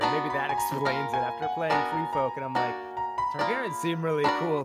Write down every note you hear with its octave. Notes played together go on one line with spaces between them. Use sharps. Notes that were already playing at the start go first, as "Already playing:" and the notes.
B3 D4 F#4 D5 A#5
B5
G#5
A#5
A#3 F4 A#4 A#5
G#5
F#5
B3 D4 F#4 A#4 D5 G#5
A#5
A#5
A#3 D4 F#4 D5 F#5
A#5
B5
A#3 F4 G#4 D5
D4 F#4 A#4 D5 B5